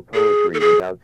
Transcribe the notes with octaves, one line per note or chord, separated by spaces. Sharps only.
G#4
A4
G#4